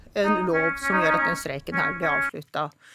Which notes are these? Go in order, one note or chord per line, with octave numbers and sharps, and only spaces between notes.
D#4
C#4
C#4
D#4
C#4
D#4
C#4
C#4
C#4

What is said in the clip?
en lov som gjør at den streiken her blir avslutta.